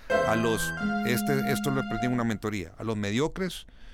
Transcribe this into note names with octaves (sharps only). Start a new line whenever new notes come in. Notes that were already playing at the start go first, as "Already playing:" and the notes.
E2 C5 E5 G6
G#3 F5 F6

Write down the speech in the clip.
A los, este, esto lo aprendí en una mentoría, a los mediocres